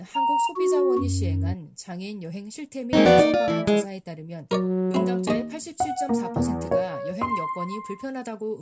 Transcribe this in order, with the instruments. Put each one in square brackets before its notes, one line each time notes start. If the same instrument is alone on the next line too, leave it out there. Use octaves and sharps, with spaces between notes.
[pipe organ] A#5
F#4
F#2
[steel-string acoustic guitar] G#3 A#3 C4 C#4 D#4
E2 F3 B3 F#4 D5 F#5
D#4 D5
F4
E3 E4
G#3
[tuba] F#3 [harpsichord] A#4 C#5 D5
[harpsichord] C4 E4
D#2 D#5
[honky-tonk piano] F#5
A#3
E2
C#5
C6